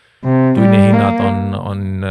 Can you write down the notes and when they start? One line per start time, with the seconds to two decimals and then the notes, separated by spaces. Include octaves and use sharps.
0.24 C3
0.58 G3
0.92 A#3